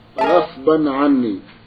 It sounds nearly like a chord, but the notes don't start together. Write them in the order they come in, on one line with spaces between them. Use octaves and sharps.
E5 A5 A#4 G#5 D#5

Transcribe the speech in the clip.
غصبا عني.